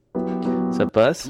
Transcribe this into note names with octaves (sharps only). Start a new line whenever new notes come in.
F#3 B3 E4 G4
F#3 B3 E4 G4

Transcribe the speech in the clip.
Ça passe.